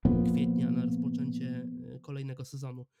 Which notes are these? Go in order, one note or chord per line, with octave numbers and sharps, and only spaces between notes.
A#2 F3 A#3 B3